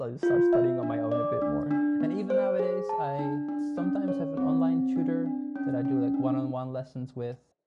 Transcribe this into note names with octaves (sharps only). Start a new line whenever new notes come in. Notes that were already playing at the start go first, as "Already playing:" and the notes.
F4
E5
D4
D5
D4
D4
B3
C5
G#4
A5
D4
D4
C#4
C#5
C4
C4
D4
D4
C#4
C#4
D4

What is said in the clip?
I'll just start studying on my own a bit more. Yeah. And even nowadays, I sometimes have an online tutor that I do like one on one lessons with.